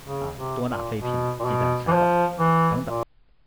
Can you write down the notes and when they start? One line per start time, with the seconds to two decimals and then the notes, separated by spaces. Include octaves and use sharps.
0.05 C#3
0.36 C3
0.68 A#2
0.99 B2
1.39 A#2
1.45 B2
1.88 E3
1.93 F3
2.39 E3
2.86 A#2